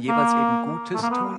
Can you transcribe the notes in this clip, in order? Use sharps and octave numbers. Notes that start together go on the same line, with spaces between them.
A#3
A3
A#3
B3